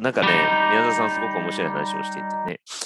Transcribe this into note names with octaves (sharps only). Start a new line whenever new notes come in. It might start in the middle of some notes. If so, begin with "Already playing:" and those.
G3 D#4